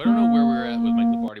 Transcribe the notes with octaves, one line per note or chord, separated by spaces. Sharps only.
A#3